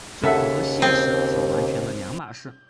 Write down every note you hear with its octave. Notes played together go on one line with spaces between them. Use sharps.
D#2 C#3 A4 E5 F#5
C4